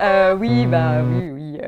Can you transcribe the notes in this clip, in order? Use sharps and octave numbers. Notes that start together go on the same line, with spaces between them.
C#5
B2